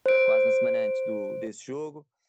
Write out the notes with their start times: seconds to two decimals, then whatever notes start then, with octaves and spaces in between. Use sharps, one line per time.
0.06 C5 D7